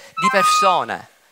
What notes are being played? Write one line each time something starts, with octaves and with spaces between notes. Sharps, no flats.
E6
C6
G5
D#6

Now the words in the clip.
di persone.